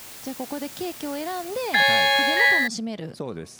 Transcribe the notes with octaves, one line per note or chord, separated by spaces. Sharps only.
C#5 G#5 G#6 A6 C7
A#6 B6